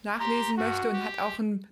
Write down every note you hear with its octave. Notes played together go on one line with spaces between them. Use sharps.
G4 A#5 C6
G2 F#4
G4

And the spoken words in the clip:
nachlesen möchte und hat auch einen